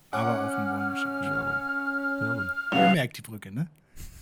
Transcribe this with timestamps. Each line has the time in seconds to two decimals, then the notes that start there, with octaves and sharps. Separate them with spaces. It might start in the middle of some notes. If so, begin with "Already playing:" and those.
0.13 C#4 F#5 D6 F6
2.72 B1 C#3 E3 F5 F#5 F7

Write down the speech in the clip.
aber auch im Spiel. Ja, Mann. Ja, Mann. Gemerkt die Brücke, ne?